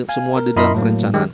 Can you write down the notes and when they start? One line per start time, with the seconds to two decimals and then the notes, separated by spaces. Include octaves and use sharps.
0.09 F5 G#5
0.36 A#4
0.56 F#2 E4 A#4 D#5 B5 C6
0.74 A2 F#3 A#3
1.14 D#3 G#3 G4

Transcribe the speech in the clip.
semua di dalam perencanaan.